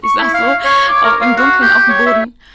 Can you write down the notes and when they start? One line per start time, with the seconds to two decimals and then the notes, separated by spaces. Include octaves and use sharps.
0.04 C#6
0.18 E4
0.34 F5
0.65 C#5
0.89 D6
1.04 A#4
1.22 F5
1.37 F#4
1.62 G4
1.89 C#5
2.06 E5